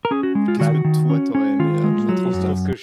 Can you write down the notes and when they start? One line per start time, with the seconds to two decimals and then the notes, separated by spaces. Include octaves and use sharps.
0.05 A#4
0.11 C#4 G#4
0.23 F#4
0.35 G#3
0.48 F4
0.60 D#3 F#4
0.84 D#3
1.10 C#4
1.35 C#4
1.59 D#3 F4
1.84 G#3
2.09 F#3
2.33 F#2